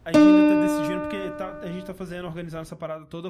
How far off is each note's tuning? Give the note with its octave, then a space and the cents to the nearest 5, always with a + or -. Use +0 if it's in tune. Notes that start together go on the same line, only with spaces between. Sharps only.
D4 +35